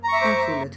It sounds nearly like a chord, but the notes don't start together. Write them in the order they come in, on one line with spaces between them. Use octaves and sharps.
A#5 C#6 E5 D6 C5